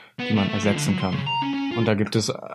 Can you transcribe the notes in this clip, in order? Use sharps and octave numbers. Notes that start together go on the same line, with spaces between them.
B3
A3
A3
F3
D3
F#3
C6
C#3
A#5
C#4
C#4
F4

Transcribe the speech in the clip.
die man ersetzen kann. Und da gibt es